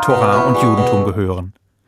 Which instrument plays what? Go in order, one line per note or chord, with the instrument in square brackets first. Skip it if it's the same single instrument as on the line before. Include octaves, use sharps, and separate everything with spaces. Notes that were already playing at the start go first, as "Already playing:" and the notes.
Already playing: [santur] D#4 F4
[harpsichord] B2
[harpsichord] B3 [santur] E4 F#4
[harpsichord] G3 [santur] F#4 G#4
[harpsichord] B2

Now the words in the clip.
Torah und Judentum gehören.